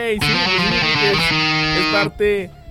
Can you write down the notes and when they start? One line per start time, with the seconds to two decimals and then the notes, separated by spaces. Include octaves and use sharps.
0.22 D3
0.34 F3
0.47 F#3
0.59 F3
0.71 F3
0.83 D#3
0.96 D3
1.14 D#3
1.19 E3
1.31 D#3